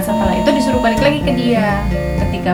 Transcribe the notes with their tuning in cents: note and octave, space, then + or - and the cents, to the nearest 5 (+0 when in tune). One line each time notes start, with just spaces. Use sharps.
A3 +0 D#5 +0 A#5 -25
D3 -25 F5 +0